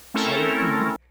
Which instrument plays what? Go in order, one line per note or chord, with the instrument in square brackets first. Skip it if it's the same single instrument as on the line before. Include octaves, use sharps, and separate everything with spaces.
[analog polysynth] A3 C4 C#4 E4 A4 A#4